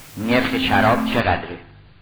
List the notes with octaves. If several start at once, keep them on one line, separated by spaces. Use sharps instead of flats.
C4
A3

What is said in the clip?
نرخ شراب چقدره؟